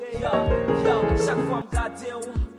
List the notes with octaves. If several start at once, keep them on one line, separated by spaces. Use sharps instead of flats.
D5
D#2 C#5 D#5
A#4 C5
C#3 G#4 A#4
A4
E3 G#4
A4
C#3 G#4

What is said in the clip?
yo, yo, chak fwa m gade ou